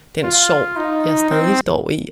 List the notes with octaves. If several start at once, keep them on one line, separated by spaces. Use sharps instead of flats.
F4
D#4
C4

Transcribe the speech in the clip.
den sorg, jeg stadig står i.